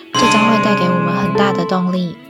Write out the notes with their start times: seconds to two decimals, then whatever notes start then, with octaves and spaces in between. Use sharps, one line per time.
0.15 C2 G#3 D4 G#4 C6
1.35 A4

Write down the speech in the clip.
这将会带给我们很大的动力。